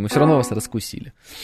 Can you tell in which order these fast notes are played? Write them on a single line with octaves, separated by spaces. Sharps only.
B3 F#4 C#4